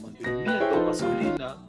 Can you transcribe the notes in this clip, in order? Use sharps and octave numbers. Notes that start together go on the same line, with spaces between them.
B2 A#6
B4 G5 F#6
E4 G#4 C5 C#5 E5 G5
F3 D#4 F4 A4 B4 C5
D#2 G3 F4
D#3 C#4 F4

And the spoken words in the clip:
mantenimiento, gasolina,